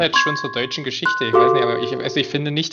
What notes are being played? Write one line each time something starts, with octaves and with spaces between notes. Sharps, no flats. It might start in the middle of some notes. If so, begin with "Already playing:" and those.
C6 C#6 G#6
C6 F#6
F#4 G4 A4 F5 C6 D6